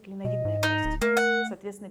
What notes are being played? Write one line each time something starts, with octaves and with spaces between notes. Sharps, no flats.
B2 D#5
G#2
D#4
D1
A3 A#3 A#4
F#5